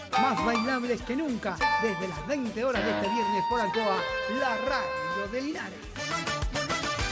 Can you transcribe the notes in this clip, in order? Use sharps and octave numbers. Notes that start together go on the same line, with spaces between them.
A4 G5 D#6
D#4 C6
D6
D5 A5
G#2
A#5
A4
C5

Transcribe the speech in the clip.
Más bailables que nunca desde las 20 horas de este viernes por Alcoa, la radio de Linares.